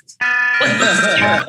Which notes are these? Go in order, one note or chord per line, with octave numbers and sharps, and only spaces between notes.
B3 F6 A6 D#7
F6 A#6 D7
G6
B1 G#2 G#3 C#7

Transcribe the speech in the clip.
Like